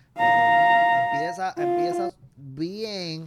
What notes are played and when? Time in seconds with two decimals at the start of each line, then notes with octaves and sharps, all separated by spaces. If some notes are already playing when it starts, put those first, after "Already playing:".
0.18 F5 A#5
1.58 F4